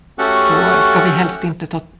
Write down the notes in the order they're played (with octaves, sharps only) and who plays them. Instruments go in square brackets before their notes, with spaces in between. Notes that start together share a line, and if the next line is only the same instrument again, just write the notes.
[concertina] A3 C#4 F#4 G4 A4 F#5